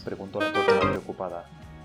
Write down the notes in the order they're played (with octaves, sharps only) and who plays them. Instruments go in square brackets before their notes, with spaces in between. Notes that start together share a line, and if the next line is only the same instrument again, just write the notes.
[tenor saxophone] D#4
G4
[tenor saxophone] G3 [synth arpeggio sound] A#4
[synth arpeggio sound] G1 C5 D#6 [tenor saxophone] C#4